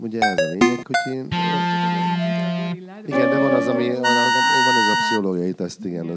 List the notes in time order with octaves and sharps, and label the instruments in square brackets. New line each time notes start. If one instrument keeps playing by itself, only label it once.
[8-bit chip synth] F#5 G6
C#5
B3 F4 C7
F5 F#6
[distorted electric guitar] F3 [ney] A5
[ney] E5
[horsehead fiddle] C#4 D5
[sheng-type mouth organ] A#5 F#6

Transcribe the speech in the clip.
Ugye ez a lényeg, hogy én... Csak egyet mondtunk el a gorillát. Igen, de van az, ami, van, az, van ez a pszichológiai teszt, igen, igen.